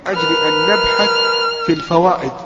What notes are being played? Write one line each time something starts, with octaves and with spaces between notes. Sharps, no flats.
A#4 B4 F6